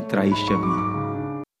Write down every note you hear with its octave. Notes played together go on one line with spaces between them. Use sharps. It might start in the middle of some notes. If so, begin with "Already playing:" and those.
Already playing: A3 C#5
G#2
G#2 B5
C#6
F#3
D6
G#2
D6
C#3
D4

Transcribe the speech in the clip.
traíste a mim.